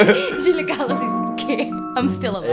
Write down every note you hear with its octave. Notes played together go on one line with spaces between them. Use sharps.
F#4 F6 F#6
F#3 A#3 D#4 F5 C#6
E6
G2 F#3